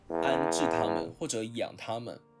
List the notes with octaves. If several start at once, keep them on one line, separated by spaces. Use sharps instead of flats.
E2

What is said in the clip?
安置它们或者养它们。